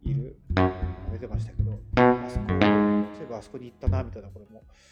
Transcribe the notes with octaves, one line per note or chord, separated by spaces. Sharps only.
C#3
F2
F#2
F2
F#2
A2
G#2
A2
B2
G#2
F#2
G#2
F#2